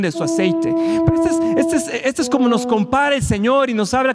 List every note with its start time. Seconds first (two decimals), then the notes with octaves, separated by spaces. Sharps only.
0.16 E4
2.20 B3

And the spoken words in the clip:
de su aceite. Pero este es, este es, este es como nos compara el Señor y nos habla